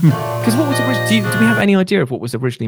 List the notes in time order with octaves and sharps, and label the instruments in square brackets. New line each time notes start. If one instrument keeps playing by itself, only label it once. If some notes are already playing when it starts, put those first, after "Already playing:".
[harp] A#2 [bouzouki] F#3 A3 D5
[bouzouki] F3 G3 D4
[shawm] D#5
[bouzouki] C#3 C5 [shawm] D4